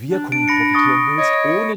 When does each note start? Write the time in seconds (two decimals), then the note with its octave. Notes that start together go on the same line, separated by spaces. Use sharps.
0.11 D4
0.32 D4 D7
0.48 B5 A#6 C#7
0.74 C#6 D#6 A6
1.17 C#5 D#5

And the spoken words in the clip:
Wirkungen profitieren willst, ohne